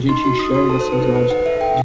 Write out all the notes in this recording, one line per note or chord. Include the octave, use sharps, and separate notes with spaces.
D#4 C6
F#4 C6
D#4 D#6
F#4 C6
A4 A5
C5
A4
B4
D#4 A4
D#4 B4
D#4 F#5
A4 E5
A4 G5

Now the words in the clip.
gente enxerga são os dados de